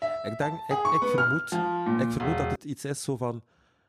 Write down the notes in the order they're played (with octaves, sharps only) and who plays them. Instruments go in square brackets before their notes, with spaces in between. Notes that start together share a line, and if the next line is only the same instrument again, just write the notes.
[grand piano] E5
A5
G#4
C#6
B3
F6
F3
A#2
E1